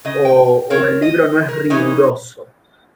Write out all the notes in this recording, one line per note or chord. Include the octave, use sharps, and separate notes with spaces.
C#3 D#5
G5
C4 A#4 C#5
D#5
A#4
E3 A#3 C#4 D#4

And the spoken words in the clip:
o, el libro no es riguroso.